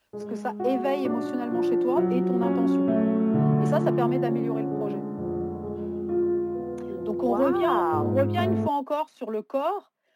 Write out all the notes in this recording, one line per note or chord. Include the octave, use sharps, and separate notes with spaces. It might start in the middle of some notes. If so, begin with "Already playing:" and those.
G#3
F#4
D4
F3
F#3
C#4
A3
D3
F3
C#4
G#3
F2
G#3
F4
B3
F3
F3
G#2
A3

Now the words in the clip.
ce que ça éveille émotionnellement chez toi et ton intention? Et ça, ça permet d'améliorer le projet. Donc on, revient, on revient une fois encore sur le corps